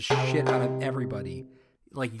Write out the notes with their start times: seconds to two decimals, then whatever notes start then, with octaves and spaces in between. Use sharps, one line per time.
0.10 C3 G#4 A4
0.46 E3 G3 G#3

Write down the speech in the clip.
shit out of everybody, like